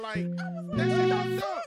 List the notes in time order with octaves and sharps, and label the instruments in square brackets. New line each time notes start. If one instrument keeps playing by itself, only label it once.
[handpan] F3
[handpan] B2 A3 [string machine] F#4